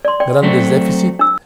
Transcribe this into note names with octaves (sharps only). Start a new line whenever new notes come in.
D5 C6
D5 G5
F#3 A3 C4
D4 E6